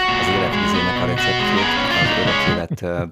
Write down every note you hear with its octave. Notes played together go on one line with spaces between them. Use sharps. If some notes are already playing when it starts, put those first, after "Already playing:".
Already playing: F#4
A#2
A#2
G#3
B3
B2
B2 F#4
G#3
A#4
B3 G#4
C#4
A#2
F4
A#2 D#4
G#3 C#4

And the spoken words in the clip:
az életvizének a receptjét, az örök élet,